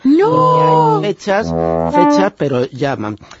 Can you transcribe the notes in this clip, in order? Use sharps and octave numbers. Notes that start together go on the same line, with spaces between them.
D#3
E2
D4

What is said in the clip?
¡No! Porque hay fechas, fechas, pero llaman.